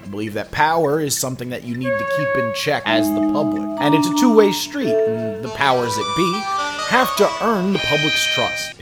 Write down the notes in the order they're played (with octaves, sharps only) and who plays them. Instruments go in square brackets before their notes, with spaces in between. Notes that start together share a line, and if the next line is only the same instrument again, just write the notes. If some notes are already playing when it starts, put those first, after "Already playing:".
[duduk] C#5
[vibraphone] G#3 D#4 E5
D4 A#5
A4 E5
[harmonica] A3
G3
B4
D6
G4
D4
D#5
C#5
E4
[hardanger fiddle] D#5 G5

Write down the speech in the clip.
I believe that power is something that you need to keep in check as the public. And it's a two way street, and the powers that be have to earn the public's trust.